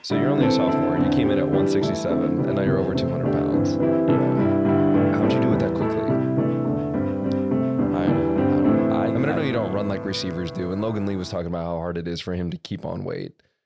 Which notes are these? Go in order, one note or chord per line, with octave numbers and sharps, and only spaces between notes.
D3 G3 E4
E3 C4 A4
D3 C4 E4 A4
E2 D3 C4 E4
D3 C4 G4
E3 G3 D4 G4
E3 A3 E4 A4
D3 A3 C4 E4
C3 E3 G3 E4 G4
E2 E3 C4 G4
C3 A3 C4
E2 D3 A3 D4 G4
G2 E3 C4
E3 C4 E4 G4
C3 E3 G3 D4 A4
G2 G3 E4
G2 D3 G3 E4
G2 E3 A3 E4
A2 G3 C4 E4 A4
E2 E3 G3 E4
A2 A3 E4 A4
C3 G3 E4 G4
C3 E3 A3 D4
E2 D3 A3
G2 G3 C4
G2 G3 C4
C3 A3 C4
E2 D3 G3
E2 E3 G3 D4 G4
G2 D3 C4 G4
A2 E3 A3 C4 E4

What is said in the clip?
So you're only a sophomore. You came in at 167, and now you're over 200 pounds. Yeah. How'd you do it that quickly? I mean, I don't know. I I mean, I know you don't run like receivers do, and Logan Lee was talking about how hard it is for him to keep on weight